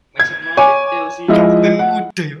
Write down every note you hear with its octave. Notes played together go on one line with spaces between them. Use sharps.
G#6
C#5 G#5 D6
F3 G#3 E4 F4 D#5
F#5